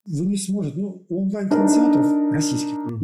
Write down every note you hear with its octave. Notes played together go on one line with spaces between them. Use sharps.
D4 D#4 A#4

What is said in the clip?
Вы не сможете. Ну, у онлайн-кинотеатров российских угу.